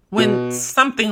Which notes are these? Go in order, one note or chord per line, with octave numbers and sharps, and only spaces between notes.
B2